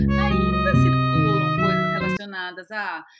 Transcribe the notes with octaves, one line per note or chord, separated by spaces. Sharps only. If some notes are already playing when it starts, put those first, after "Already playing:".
Already playing: C#2
C#5
F#3 D#5
D#5
C3 D#5
D#3
F#3 E5
F#3 C5